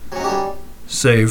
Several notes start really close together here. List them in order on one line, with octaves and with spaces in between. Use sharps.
F#3 C#4 D#4 G4 G3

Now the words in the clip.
save